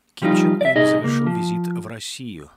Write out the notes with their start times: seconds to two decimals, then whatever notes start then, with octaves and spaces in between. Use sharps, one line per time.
0.22 F3 G3 B3 D#4 F4
0.61 D5 E5
0.76 C2 D#4 G#4 D#5
1.03 C#2 A#3
1.27 F3